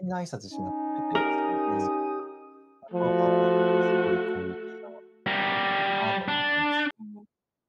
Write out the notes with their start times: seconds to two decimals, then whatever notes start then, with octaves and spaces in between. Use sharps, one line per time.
0.51 C#4 D#4
1.15 G4 A#4 D#6
2.94 F3 A3 F#4
5.27 G3 A#4
6.28 D4